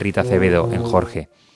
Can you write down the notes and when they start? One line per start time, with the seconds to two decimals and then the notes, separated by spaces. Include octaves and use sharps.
0.20 B2
0.61 A#2